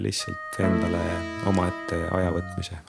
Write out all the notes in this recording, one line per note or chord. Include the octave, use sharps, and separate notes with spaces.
D#5
A3 E4 E5
F#2 F5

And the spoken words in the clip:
lihtsalt endale omaette aja võtmise